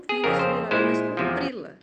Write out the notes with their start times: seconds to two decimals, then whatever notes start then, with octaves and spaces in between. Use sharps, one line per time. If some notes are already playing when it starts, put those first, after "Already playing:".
0.09 G#4
0.24 F2 C#3 F3 A#4
0.39 C5
0.71 A#2 G#3 E4 C5
1.17 E2 C3 F3